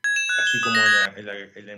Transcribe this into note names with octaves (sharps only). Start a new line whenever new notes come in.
G#6
E7
F#6
G7
D#6
A#6
G#6